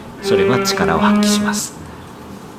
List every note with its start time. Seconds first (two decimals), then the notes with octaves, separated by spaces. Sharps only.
0.22 G3
0.96 G#3